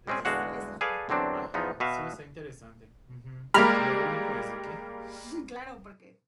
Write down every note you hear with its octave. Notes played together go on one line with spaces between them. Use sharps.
G3 G#3 C4 C#4 G#4
E2 D3 G#3 F#4 F5 F#5
G#4 A4 B4 D5 F5 G#5
E2 D3 F#3 C4 D4
E2 F3 B3 D#4
B2 F#4 B4 E5 F5
G3 G#3 A#3 A#5 B5 F6